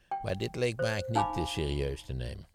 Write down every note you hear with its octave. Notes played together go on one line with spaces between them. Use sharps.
G5
C5
D#4 F5 G#5 B5 D6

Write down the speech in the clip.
Maar dit leek me eigenlijk niet te serieus te nemen.